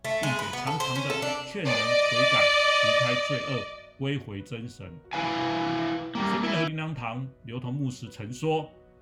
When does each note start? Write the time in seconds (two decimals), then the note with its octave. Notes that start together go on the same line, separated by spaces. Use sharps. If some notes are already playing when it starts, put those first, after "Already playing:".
0.05 A3
0.23 G#3
0.39 B4
0.53 B3
0.67 A4
0.80 C5
0.95 C#4
1.10 A4
1.22 D4
1.65 D5 D#5
5.13 E4 B4 F5 G#5
6.15 G3 A#3
6.44 E4 B4